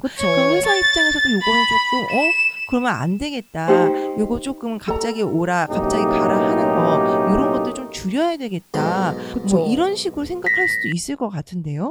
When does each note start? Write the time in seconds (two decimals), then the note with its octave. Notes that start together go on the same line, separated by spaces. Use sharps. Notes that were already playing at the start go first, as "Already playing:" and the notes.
0.18 C#5
0.65 A6
1.42 B5
2.11 E7
3.68 D#4 G4 C5
4.88 A4 A#5
5.69 B1 A2 A#3 C#4 D#4 G4
8.74 B1 G#2 C6
10.46 A#6 B6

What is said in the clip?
그렇죠. 그럼 회사 입장에서도 요거는 조금 어 그러면 안 되겠다. 요거 조금 갑자기 오라, 갑자기 가라 하는 거 요런 것들 좀 줄여야 되겠다. 그쵸. 뭐 이런 식으로 생각할 수도 있을 것 같은데요.